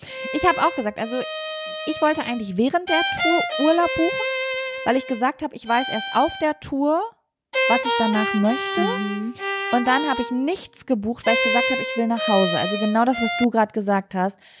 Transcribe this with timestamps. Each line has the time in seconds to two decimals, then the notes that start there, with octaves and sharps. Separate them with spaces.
0.10 C5
1.02 D#5
2.88 G5
3.19 F5
3.52 D#5
3.82 C5
5.69 G5
7.54 C5
7.86 A#4
8.15 G4
8.46 G4
9.40 G4
9.86 A#4
11.25 C5
12.19 D#5
13.12 F5